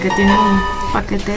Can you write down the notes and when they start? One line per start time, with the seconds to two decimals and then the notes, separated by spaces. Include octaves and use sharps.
0.10 A#5
0.28 D5 B5 D#6